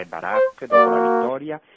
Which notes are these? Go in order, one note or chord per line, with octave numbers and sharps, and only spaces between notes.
C5
A#3 F#4 D5